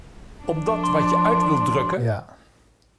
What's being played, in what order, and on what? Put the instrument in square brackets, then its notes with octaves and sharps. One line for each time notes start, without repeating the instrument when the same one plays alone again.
[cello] F3 D4
[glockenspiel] C6